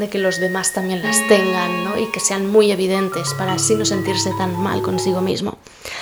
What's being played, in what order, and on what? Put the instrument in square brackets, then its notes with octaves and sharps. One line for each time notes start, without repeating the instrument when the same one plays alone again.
[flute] A#6
[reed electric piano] A3 G#4 [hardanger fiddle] C#5 G#5 [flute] A#6
[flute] A#5
[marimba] D6
C#3
G#2
E4
G#2
A#5
B5
A5
F#4
G#5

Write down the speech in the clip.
de que los demás también las tengan ¿no? y que sean muy evidentes para así no sentirse tan mal consigo mismo.